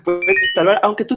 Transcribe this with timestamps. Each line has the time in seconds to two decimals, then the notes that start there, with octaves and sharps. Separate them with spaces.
0.22 D7
0.29 D#7
0.36 A#6
0.43 F#7